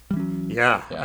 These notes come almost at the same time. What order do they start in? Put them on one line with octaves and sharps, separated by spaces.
G3 E3 C#4 F#3